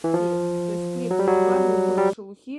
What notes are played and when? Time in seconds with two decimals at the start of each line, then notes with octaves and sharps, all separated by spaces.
0.04 E3
0.14 F3
1.11 F#3
1.19 G3
1.27 F#3
1.98 G3